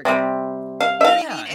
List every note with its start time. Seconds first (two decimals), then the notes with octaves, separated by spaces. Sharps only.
0.05 C3 G3 C4
0.80 F5
1.01 E5
1.04 F5